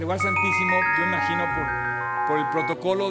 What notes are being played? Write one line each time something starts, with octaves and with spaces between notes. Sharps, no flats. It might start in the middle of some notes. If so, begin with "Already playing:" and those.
D#6 C#7
A#5 D#7
D#6 C7
A#5 A#6
F6 G#6
A#6
A#5
G#5
F6
F6
G6
G6
C6
G#5
G#5
G6
C#7